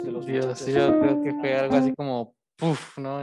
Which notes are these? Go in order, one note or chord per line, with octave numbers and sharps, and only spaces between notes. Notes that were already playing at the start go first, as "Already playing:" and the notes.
Already playing: F4
F4
D#4
D4
C4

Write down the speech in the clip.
que los... Dios, yo creo que fue algo así como puff, ¿no?